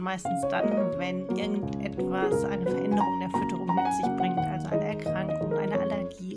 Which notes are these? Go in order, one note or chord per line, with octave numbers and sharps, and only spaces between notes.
C#3 F5
C#5
F#3 A#3 D#5
D#5
C#5
C#3
F#3 A#3
C#2
C#3 F#3 B3
G#4
C#2 A#4
C#3 F#3 B3 B4
G#5
F#2 A#5
C#3 F#3 A#3 A#5
F#2 A#5
F#5
G#5
C#3 F#3 A#3 F#5
F#5
D#2 F#5
D#3 G#3 D#4 D#5
D#2 D#5
D#5
D#3 G#3 D#4
A#4
F2 C#5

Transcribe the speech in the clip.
meistens dann, wenn irgendetwas eine Veränderung der Fütterung mit sich bringt, also eine Erkrankung, eine Allergie